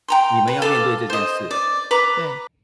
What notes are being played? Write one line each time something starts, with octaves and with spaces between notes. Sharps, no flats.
G5 A#5 C6
B4
A4 F5 D6
C5 D#5
D5
B4 A#5 D6